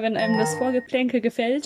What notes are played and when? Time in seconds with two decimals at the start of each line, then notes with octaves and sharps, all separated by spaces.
0.19 F3 A#6
0.34 D#3 A#6
0.50 G2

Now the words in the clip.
wenn einem das Vorgeplänkel gefällt.